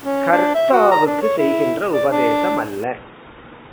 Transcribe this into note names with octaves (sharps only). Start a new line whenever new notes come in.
C#4
D4
E5
F#4
A#5
D4
C#5
E4
D5
D4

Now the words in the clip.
கர்த்தாவுக்கு செய்கின்ற உபதேசம் அல்ல.